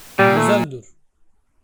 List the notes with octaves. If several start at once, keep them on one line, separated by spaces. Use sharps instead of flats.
A#2 G3
A3